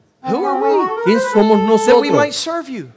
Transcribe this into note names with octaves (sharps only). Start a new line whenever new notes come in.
C4
B3
C#4
C4
C#4
D#4
F#4
A4
A#4
B4
C5
B4
A4
A4